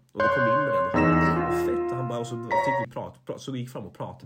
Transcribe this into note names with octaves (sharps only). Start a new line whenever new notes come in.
C#5 C6 F#6 G6
E2 D#4 E6 A#6 E7
F4
C#5 A#5 B6